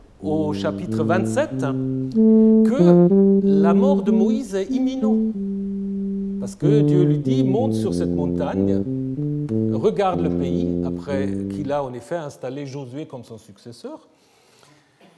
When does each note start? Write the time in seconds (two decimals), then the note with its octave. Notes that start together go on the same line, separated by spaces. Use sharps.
0.23 G2
0.86 A2
1.51 C3
2.14 A3
2.79 F3
3.10 G3
3.42 G3
4.06 A3
4.69 C4
5.02 A3
5.34 G3
6.62 D3
7.25 C3
7.58 A2
7.89 F2
8.53 G2
8.85 C3
9.17 D3
9.49 A2
10.13 F2
11.09 G2